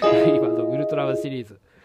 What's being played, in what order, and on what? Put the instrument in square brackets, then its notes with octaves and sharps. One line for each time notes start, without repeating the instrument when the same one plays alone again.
[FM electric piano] E4 F4 G#4 D#5